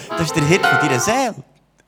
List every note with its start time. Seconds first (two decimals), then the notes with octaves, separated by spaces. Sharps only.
0.10 E4 F4 G#4
0.28 C4 A4 A#4
0.63 F4 G4 F#5
1.02 G4 C6